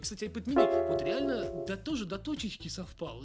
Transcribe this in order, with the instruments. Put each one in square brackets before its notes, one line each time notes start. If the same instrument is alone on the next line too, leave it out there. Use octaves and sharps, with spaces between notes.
[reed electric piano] F4 G4 G#4 C#5 E5 F5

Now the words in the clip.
Кстати, iPad mini вот реально да, тоже до точечки совпал.